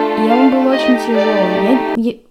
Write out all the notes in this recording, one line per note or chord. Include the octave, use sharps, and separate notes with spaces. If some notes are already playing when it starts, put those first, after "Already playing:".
Already playing: A3 D4 F4 A4
F5
A3 D#4 G4 D#5
D5